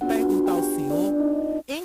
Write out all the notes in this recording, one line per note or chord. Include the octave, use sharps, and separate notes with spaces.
B3 D4 F4 F#4 F#5
G4 G5
D4 D5
D#4 D#5